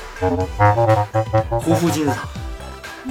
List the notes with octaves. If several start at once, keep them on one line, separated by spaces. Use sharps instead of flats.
F#2
F2
F#2
G#2
A#2
A2
G#2
A2
A2
A#2
A2
G#2
G#2